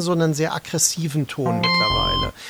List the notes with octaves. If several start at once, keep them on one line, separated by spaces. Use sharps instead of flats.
F3
C6
F1